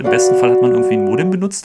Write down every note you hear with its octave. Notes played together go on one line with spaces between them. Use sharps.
F#4 B4 D5 F5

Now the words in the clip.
im besten Fall hat man irgendwie ein Modem benutzt